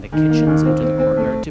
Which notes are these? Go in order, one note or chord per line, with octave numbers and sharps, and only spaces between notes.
D#3
A#3
D#2
C4
C4
C4
A3